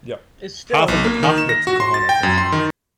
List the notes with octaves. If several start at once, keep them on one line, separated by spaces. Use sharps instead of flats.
B1
A#3
D#3
E7
A#6
F#4
C6
A6
G5
F#2
C6
D#3